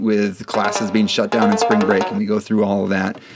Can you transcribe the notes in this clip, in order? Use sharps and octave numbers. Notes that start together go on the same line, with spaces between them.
G3
G#3
G3
G#3
A#3
A3
A#3
G#3
D#3
F#3
F#3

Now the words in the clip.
With classes being shut down in spring break. And we go through all of that